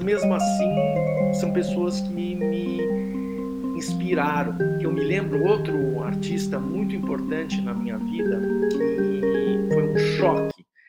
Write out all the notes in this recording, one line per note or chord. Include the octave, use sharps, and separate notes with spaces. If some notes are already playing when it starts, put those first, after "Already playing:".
C#5
G3 D#5
F5
G3
D#5
D#3
C#5
D#3 C5
C#5
G3 C5
G3
G3
G3
G3
G3 A#4
C4
A#4
G3
C4
C4
C4
F3
C4
F3
D#3 G4
C#4
G#4
D#3
D#3 G#4
G4
D#3
G4
D#3
G3
G3
C4
G3
C4
C4
G3
A#3
A#3
G#4
G3 G4
G4
A#3
G#4
C#4
A#4
G3 G4
C#4 A#4
G#4
G3
D#3 A#4
D#3 G#4
C#4 G#4
D#5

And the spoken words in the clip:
mesmo assim, são pessoas que me inspiraram. Eu me lembro outro artista muito importante na minha vida, que foi um choque